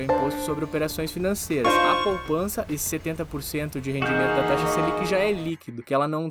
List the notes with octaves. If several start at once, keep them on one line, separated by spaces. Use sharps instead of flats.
D4 C5 A5
D4 D#4 F4 C5 C#6
E3 A#3 D#4 F#4 G#4 D#5 F5 G6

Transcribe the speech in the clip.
é o imposto sobre operações financeiras. A poupança, esse 70% de rendimento da taxa Selic já é líquido, que ela não